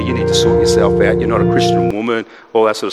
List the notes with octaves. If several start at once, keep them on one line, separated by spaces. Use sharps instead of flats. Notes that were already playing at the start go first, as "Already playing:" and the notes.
Already playing: F2 A#2 D3 C5 D5
G4 A#4
G4 A#4
F4 G#4
D2 D3 F3 G4
A#2 F3 F4